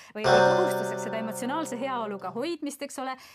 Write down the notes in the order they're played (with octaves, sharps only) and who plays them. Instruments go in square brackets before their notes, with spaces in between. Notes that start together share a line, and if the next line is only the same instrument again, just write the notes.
[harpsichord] C3 F#3 G3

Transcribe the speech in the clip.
või, või kohustuseks seda emotsionaalse heaoluga hoidmist, eks ole.